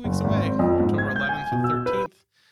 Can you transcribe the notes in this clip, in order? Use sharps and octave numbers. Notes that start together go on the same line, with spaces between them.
F#1
G#1
C4
F2
G#2
G#6
G6
G#5
B2
E6
B4